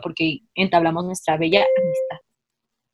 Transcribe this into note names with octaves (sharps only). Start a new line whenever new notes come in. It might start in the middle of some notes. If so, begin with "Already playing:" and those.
C5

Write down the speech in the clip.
porque entablamos nuestra bella amistad.